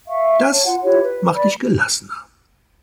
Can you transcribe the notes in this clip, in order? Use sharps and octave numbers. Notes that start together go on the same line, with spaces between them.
E5 F5 C#6
C#5 A5
F4 F#5
E4 F4 G4 C#5
B4
D5 B5